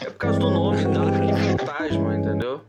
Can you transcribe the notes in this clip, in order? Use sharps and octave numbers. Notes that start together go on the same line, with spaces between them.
G2 E3 G#3 C4 D5
C#5
G#4
F#4
G#4
G4
F#4
G4
D#4
G2 E3 G#3 C#4 E4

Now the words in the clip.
É por causa do nome, Dark Fantasma, entendeu?